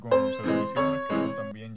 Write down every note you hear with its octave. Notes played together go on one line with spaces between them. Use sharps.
F2 C5
C3 E3 G#3
F2 C#5
C3 E3 G#3